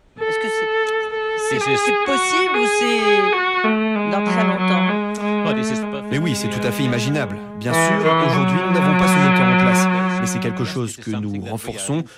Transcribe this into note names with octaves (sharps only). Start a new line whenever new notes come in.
A4
A4
G#4
F#4
G#4
G#4
F#4
A3
G#3
F#3
F#3
G#3
G#3
A3
G#3
E3
E3
F#3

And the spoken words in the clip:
Est-ce que c'est c'est possible ou c'est dans très longtemps mais oui, c'est tout à fait imaginable. Bien sûr, aujourd'hui, nous n'avons pas ce moteur en place, mais c'est quelque chose que nous renforçons.